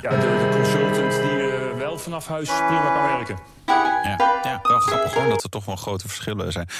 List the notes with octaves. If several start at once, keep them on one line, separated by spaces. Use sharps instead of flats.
C3 D#3 G3 G#4 C5 B5
E3 C#4 B4
E4 G4 G#4 F#5
G#5
B4 D5 F5 G5
D#6
G#4 E5
G#4 A#4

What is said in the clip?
ja de, de consultant die wel vanaf huis prima kan werken. Ja. Ja, wel grappig hoor, dat er toch wel grote verschillen zijn.